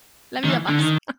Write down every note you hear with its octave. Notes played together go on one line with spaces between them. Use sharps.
D#3
E3
D3
D#3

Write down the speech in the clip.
La vida pasa.